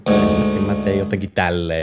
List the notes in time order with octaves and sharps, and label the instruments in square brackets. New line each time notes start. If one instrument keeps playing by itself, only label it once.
[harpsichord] D2 G#2